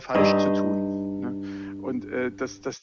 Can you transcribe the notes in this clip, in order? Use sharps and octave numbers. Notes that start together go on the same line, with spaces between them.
G2 D#4 D#5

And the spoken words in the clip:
falsch zu tun. Ne? Und äh, das, das